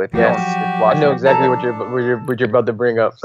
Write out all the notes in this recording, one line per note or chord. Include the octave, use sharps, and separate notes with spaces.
F3 F#3 F#4 G4
D4 A4 A5 A#5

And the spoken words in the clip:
If you Yes. don't just watch, I know it. exactly what you're what you're what you're about to bring up.